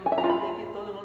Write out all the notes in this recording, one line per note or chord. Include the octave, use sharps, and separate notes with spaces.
G#5
E5
A#5
F4
B5